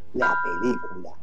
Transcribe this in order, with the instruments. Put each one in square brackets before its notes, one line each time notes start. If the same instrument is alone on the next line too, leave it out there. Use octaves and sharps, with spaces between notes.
[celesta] B5 F6 G6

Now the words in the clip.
la película.